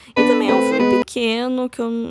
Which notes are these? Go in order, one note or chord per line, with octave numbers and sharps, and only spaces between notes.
B3 D4 B4
A3 C4 B4
C5
G#3 B3 B4